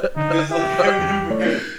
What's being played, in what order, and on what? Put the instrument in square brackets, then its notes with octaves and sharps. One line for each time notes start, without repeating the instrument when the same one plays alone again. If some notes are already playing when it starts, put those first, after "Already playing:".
[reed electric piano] D3 [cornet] D#4
[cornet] G4 [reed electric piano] E5
[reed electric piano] E2
A3 C#5 D5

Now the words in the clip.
Because like I remember,